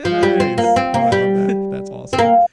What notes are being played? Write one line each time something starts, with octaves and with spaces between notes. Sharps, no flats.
F3
G3
C4
A#3
C4
A#3
G3
C4
A#3